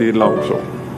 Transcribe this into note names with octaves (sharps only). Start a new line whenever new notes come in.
D3 F#3 A3 C#5
D5
D5